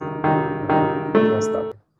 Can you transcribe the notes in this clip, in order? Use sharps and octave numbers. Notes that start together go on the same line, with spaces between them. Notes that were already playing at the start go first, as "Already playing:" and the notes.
Already playing: D#3
D#3
D#3
A3